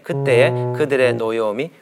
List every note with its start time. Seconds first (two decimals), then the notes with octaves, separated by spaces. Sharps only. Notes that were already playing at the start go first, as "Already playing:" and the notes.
0.11 C#3
0.29 B2
1.03 A#2